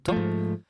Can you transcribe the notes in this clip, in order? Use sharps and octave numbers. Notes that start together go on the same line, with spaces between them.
G#2 F3 A3